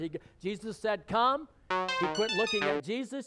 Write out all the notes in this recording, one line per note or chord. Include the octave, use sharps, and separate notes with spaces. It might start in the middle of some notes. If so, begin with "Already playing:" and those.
F#3
C5
D#3
F#6
A5
D#6
D3